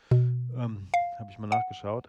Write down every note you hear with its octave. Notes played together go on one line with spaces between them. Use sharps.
B2
F5
F#5